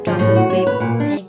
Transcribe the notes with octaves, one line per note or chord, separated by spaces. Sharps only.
F3
A2
F#4
C#5
B4
A#2
D4